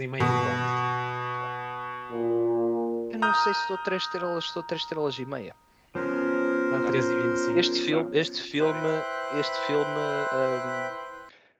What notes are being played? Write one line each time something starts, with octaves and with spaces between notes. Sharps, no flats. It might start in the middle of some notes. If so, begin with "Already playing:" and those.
B2
A#2
A#5 D#6 F6 G6
F3 B3 C#4 A#4 C5
E4 B4 C5 G5 F#6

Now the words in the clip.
e meia em 4. Muito bem. Eu não sei se dou 3 estrelas, se dou 3 estrelas e meia. Dá 3,25. Este filme, este filme, este filme um,